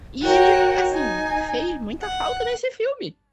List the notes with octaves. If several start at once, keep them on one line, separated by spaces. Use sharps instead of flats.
F#4 A#4 C#5 F#5 G5
D#4 G#5
F#5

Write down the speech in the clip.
E ele, assim, fez muita falta nesse filme.